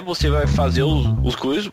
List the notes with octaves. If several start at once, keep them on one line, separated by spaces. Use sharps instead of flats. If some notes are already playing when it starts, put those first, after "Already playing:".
C#2
C#2
E2
D3
C#2
A2
C2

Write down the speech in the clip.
Você vai fazer os, os cursos.